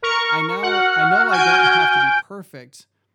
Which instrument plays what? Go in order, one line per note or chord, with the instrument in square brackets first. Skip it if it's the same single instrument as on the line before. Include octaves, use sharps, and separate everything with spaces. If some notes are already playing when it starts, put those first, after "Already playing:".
[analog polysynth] A#4 C#6
[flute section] F#4 F6 [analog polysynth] F#5
[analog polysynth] G#5 G6 D7